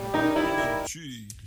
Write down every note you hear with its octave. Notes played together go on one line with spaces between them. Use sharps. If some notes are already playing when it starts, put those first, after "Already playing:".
Already playing: G3
D#4 A#4
G3 E4
A#4